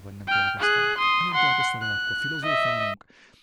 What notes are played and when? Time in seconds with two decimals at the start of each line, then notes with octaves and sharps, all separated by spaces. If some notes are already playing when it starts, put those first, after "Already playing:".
0.27 G5 F6
0.60 G#4 F#6
0.98 C6 D#6
1.34 F#5 C6
1.82 F#6
2.43 D#5 E5